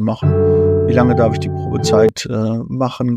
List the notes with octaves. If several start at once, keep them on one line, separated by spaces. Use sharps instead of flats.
F#2 D3 G3 E5
G5
A2 E3 A3 G5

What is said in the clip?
machen. Wie lange darf ich die Probezeit äh, machen?